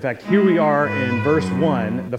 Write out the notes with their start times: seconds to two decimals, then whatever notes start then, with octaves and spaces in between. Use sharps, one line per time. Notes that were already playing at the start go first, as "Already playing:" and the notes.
0.25 G#3 E4
0.80 G#2 B4
1.29 F#2